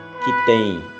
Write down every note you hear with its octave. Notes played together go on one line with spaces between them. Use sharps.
B4